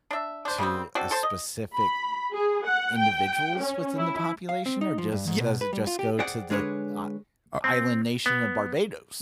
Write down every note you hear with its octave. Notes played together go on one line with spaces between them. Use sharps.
D4 E5
D4 C5
C#3 G3 B3 C4
C4 D4 F#4 A4
A4 C5 A5
D#5
B5
G#4
F#5
G5
C#4
E4
F5
C4
D#4
F3
G2
G#2
B2
B4
G3
F4
G4
G#4 C5 D5 F#5 G5
D3 G#3 D4 G#4 B4 C#5
C4
B3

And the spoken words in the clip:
to a specific individuals within the population or just Yeah. does it just go to the uh, island nation of Barbados?